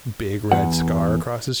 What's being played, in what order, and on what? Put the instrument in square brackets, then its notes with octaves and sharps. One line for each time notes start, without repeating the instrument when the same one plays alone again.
[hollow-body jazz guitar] E2 F#5